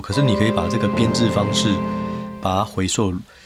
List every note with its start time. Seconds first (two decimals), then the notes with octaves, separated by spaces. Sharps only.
0.12 C3 G#3 G4 C5 D5 B5
0.93 F1 B2 D4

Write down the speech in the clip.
可是你可以把这个编制方式，把它回溯